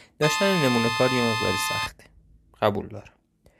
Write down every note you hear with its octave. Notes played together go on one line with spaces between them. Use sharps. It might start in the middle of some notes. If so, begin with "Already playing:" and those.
A5 C6 D#6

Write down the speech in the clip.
داشتن نمونه کار یه مقداری سخته. قبول دارم.